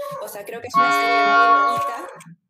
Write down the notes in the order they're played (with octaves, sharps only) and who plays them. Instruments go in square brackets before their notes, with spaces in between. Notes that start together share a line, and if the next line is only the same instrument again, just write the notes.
[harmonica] F5 C#6